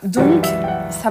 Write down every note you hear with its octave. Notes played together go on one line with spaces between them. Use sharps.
F#2 E3 G3 F#4
E5
G5
F#5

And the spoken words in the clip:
donc ça